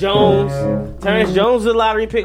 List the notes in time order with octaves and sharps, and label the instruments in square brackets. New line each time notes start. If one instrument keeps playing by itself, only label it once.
[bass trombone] F#2 [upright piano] C#3
[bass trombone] G#2
F#3